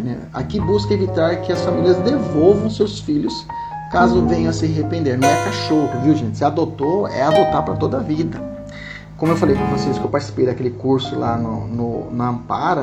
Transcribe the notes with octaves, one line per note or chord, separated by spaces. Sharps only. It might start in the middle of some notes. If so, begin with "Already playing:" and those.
F#3
F#2 F3 D4 G4 C5 D5
A#3
F4 B4 F5
D#5 G5
G3
A2 G#3 B3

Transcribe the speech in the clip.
Né? Aqui busca evitar que as famílias devolvam seus filhos caso venham a se arrepender. Não é cachorro, viu, gente? Se adotou, é adotar para toda a vida. Como eu falei para vocês que eu participei daquele curso lá no, no na Ampara,